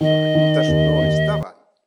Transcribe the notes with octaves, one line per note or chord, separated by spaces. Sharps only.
D#3 D#5
D#3
D#2
D#2